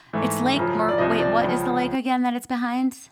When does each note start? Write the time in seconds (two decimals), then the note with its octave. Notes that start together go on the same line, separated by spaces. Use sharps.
0.13 G#2 E3 A3
0.56 F#2 C#3 F3
0.89 D5
0.98 C2 C3 F3 D#5
1.20 D5
1.41 C#2 C#3 F3